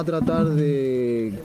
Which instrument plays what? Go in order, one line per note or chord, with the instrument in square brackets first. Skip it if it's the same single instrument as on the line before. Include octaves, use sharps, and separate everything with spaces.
[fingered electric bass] B3
C4
B3
G#3
D#3